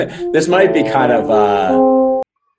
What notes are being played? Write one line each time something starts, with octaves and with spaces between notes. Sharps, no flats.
F4
A2
D3
G#4
C4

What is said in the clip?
this might be kind of uh,